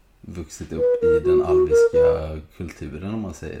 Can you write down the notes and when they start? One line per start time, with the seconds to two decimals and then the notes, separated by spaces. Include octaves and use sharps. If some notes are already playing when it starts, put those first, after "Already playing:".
0.78 B4
1.01 A#4
1.24 F#4
1.47 F#4
1.70 A#4
1.93 B4